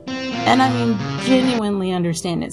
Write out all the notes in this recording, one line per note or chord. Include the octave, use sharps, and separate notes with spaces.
C4
A#3 F4
A#2
C#3
G3
A#3 C#4